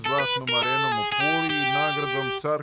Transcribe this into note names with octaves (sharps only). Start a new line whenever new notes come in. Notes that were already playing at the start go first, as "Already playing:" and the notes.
A4
B4
A#4
A4
G#4
G#4
G4
G4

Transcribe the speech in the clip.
Zlatnom arenom u Puli i nagradom Car